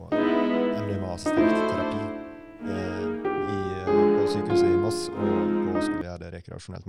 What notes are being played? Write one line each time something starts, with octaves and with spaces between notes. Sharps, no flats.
G#3 B3 D#4 E4
D#4
A3 D4 E4 F#4 A4 C5
A#3 D#4 G#4
G4
D3 F3 G#3 G#4
F4
F3 G#3 C4 D#4
D#4